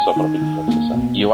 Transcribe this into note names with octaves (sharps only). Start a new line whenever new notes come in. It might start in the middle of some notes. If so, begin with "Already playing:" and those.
Already playing: G#5
D#3
D#3
A#3
B2